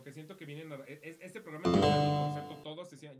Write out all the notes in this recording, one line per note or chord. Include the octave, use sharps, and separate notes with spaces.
F2
G2
D3